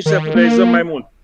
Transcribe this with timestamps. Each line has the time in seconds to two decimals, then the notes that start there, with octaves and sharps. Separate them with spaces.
0.06 D#3
0.35 A#3